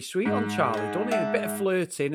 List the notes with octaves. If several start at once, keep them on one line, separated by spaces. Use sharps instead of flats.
G#2
D#5 G#5
E5 F#5 A5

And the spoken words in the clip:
sweet on Charlie, doesn't he? A bit of flirting,